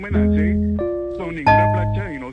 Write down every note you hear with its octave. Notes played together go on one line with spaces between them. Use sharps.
E2 G#3
F4 D5
G#2 D#5 A5